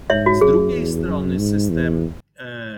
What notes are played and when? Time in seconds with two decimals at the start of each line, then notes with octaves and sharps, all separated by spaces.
0.10 G#2 C#5 E5
0.26 F#4
0.41 F#2 G#4
0.74 E2
1.06 F#2
1.38 G#2
1.71 E2